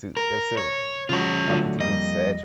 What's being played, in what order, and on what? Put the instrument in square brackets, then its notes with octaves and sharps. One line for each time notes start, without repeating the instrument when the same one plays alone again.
[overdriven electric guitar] A#4
C#5
[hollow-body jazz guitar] C#3 F3 F#4 [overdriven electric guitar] F4 C#5
[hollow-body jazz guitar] D3 F#3 A3
[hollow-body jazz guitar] F2 G3 A#3 [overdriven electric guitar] D#5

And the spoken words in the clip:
Deve ser capítulo 27,